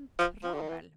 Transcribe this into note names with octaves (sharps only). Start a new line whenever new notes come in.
F3
F3
D3
D#3
E3